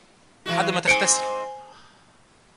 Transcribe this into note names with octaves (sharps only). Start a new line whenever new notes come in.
E3 G#3 F#4
G#2 C4 C5 G#5 C#7 D7